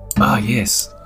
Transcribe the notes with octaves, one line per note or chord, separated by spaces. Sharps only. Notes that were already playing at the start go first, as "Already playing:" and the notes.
G#3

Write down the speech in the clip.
Ah, yes.